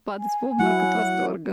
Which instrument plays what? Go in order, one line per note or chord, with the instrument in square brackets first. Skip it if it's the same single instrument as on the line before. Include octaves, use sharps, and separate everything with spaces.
[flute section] G#5
[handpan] F#3 E4 F#4 [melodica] F#5